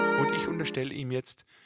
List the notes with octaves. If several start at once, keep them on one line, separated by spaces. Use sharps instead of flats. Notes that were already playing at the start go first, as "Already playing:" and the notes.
Already playing: F3 G#3 D4 A#4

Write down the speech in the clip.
Und ich unterstelle ihm jetzt